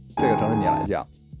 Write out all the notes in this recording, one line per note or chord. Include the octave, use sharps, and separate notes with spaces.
G2 D#3 G#3 G#5
G#5
A5